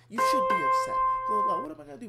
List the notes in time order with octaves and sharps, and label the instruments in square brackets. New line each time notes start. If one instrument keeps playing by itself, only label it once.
[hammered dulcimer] C5
C5